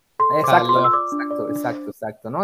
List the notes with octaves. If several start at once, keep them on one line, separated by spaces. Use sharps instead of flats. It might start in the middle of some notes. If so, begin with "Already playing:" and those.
A4 C6
C5
D6
F4
C6
F4
E6
D5 D6
D4
D5
D4
C5